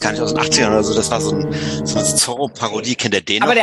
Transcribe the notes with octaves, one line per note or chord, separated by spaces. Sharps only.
D#3 D#4
D#3
D#3
D#2
A4
D#2 G4
D#3
D#3
D#3
D3
F1
F1
F1
D3 D#5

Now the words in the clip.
gar nicht, aus den 80ern oder so, das war so, ein, so eine Zorro-Parodie, kennt ihr den Aber noch?